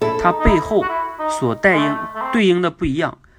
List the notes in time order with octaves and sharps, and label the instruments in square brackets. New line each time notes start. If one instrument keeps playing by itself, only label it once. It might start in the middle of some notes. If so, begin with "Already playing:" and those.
[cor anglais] E4 [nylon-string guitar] A4
[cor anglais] D#4
D#4
E4
F#4
E4
D#4
G#3
A3
A3
C4